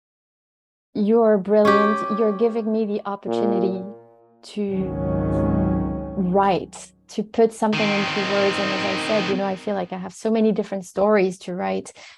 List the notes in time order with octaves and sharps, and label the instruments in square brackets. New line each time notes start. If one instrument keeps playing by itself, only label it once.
[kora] C#4 G4
[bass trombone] A#2
[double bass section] G#1 C#2 D#3 F#3 C#4
[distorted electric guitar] D#3 C4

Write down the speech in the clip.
you're brilliant. You're giving me the opportunity to write to put something into words and as i said you know i feel like i have so many different stories to write